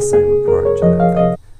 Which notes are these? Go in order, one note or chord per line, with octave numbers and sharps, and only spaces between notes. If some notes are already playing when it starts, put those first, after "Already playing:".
Already playing: C3 G#4
A#3 G#4
F2 A#4
C#5
F3 D#5
F5
C3 D#5